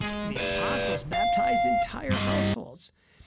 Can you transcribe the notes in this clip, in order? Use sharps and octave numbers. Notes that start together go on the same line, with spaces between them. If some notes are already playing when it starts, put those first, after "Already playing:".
G#3
B4 D5
F5
G2 D#5